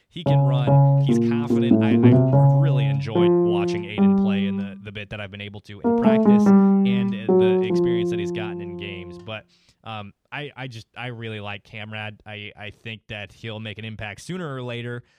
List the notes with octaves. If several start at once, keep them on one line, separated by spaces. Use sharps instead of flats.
C#3
C#3
A#2
A#2
A2
A#2
B2
C3
C#3
F3
G3
A#3
A3
G#3
G3
F#3
F3